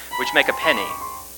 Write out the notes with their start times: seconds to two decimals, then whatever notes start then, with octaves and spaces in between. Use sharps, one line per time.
0.11 A#5 B5
0.24 G#5
0.37 G5
0.51 C6
0.63 B5 C#6
0.76 D6
0.89 C#6
1.01 C6